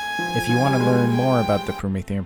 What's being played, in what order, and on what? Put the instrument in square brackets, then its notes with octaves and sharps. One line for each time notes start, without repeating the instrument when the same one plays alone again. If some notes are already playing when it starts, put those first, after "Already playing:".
Already playing: [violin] G#5
[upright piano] F3
F3
G3
G#3
G3
[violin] G5